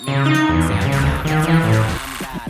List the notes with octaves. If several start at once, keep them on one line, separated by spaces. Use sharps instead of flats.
C#3
D#4
E2
G2
C#3
D2
D#3
E3
A2
D#1